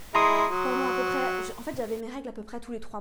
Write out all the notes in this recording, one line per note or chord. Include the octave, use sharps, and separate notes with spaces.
G#3 E4 A#5 C6 D#6
F#3